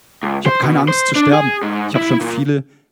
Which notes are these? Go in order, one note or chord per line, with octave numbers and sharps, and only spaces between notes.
C#2
C5
B2
C5
D4
G#4
G#2
E4
A#2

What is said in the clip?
Ich habe keine Angst zu sterben. Ich habe schon viele